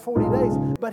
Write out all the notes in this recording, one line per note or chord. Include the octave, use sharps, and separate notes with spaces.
B1 A#2 G#3 F4 G#4
C#3